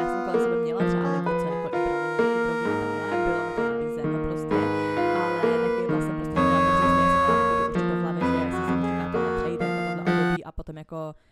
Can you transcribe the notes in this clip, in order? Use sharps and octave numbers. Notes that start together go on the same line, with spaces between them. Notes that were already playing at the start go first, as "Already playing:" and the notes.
Already playing: B3 F4
A#3
F3
C#4
B4
G#4
F4 A#4
A#3
G#2
F4
A#3
D#3
G#2 B4
F4
A#3
D#3
F2 C#5
F2
A#3
F3
F2 B4
F#4
F2
G#4
A#3 F#4
F3 F5
F3 F#5